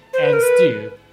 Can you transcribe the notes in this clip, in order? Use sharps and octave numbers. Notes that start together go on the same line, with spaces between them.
C5
B4
A#4
B4